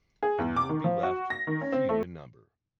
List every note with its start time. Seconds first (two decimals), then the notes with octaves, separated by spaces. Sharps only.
0.23 G#4
0.39 E2
0.56 D6
0.69 D#3
0.84 F3
1.03 F#4
1.30 A#6
1.47 D#3
1.61 C#4
1.72 C4
1.89 A3